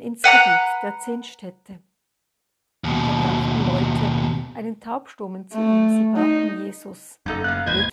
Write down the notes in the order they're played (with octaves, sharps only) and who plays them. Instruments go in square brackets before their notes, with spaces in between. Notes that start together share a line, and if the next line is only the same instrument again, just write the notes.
[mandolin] B4 F#5 A#5 F#6
[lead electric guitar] D#2 B2
[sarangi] A3
D#4
[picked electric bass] F#1 F#2 [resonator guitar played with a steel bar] A#3 D#4 A4
[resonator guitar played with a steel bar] A#3 B3 F5 [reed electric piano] F#6
[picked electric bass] F1 E2 A2 [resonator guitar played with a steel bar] B4 C5 D#5 [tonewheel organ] G#6